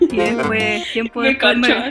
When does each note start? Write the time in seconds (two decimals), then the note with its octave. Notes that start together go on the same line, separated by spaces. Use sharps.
0.10 F2
0.18 F3
0.26 A#3
0.38 C3
0.43 G2 D3
0.60 F4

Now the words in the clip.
Y después, tiempo Me después,